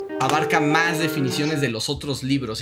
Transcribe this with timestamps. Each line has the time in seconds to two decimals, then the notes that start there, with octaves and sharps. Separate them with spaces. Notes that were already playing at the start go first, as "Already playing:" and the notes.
Already playing: G4
0.09 D#4
0.24 E3
0.40 G4 A4
0.55 D#4
0.70 G4
0.86 D#4
1.01 D#3
1.17 F#3
1.31 D#3
1.48 D#3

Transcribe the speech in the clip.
abarca más definiciones de los otros libros.